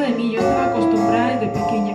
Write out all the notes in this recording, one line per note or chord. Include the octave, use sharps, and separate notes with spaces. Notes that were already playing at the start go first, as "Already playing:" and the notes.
Already playing: C3 E3 G3 C4
A2 F#3 A#3 C#4 F#4
F4
E4
A2 F#3 A#3 C#4
D3 F3 A3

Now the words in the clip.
de mí, yo estaba acostumbrada desde pequeña